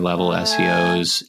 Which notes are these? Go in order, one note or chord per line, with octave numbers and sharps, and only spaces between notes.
A3
G#5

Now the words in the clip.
level SEOs